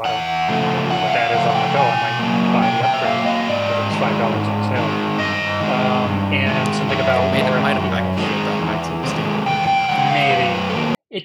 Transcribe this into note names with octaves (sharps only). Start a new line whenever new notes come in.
E2 F#5
C#3 F3 A3
E2 F#5
E5
F5
C#3 F3 A3 F#5
F#5
G5
B2 G#5
F#3 A#3
B2 G5
G5
E5
F#3 A#3 F5
D#5
G#2 D5
D#3 G#3
G#2
D#3 G#3
G2 D#5
D#3 G#3
G2
D#3 G#3
F#2 E5
D#3 G#3
F#2
D#3 G#3
E2
C3 D#3 G#3
E2 G5
G5
C3 D#3 G#3 F#5
F5
F#2 B4
A4
D#3 F#3 A#3 A#4